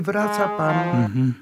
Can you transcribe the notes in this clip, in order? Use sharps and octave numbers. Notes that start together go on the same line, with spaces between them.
G#3
F3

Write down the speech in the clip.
wraca pan Mhm.